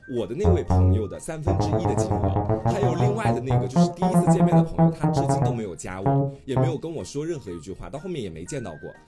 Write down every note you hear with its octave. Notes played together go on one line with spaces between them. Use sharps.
F2
F#2
G2
G#2
A2
G#2
A2
G#2
G2
G#2
A2
A#2
B2
B2
A#2
B2
F3
F#3
F3
E3
F3
E3
E3
D#3
C#3
C#3
B2
C#3
C3